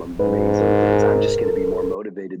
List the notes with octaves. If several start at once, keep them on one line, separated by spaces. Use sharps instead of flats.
G#2 B4
A#4
A#4
A4